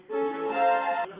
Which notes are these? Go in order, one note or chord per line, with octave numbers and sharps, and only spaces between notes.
C#4 A4
C5 F5 A5 A#5